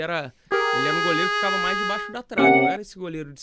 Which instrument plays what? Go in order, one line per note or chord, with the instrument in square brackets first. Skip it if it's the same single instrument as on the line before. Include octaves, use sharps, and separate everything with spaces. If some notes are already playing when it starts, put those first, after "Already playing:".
[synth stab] G4 A#4 [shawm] G#4
[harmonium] C3 [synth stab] A#3 C#4 G4 [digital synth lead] F#5